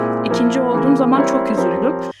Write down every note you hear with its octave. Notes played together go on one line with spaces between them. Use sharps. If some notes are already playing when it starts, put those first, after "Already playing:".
Already playing: A#2 G#3 C4 E4
F3 A#3 E4 A#4
C#3 E3 A#3
G3 C4 E4 A#4 C#5
F3 C4 G4 A#4 C#5